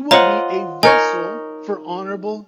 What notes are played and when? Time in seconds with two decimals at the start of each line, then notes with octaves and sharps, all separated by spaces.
0.11 F4 C5 C#5 D#5 F#5 A#5
0.83 D#4 A#4 C#5 G#5